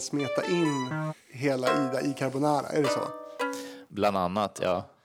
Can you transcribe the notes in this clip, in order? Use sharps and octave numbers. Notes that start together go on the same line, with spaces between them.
D5
A4
B5
D#3
A#3 F#4 C5 E5
D4 D#4 B4 D5
C#4 B4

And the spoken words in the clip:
smeta in hela Ida i carbonara? Är det så? Bland annat, ja.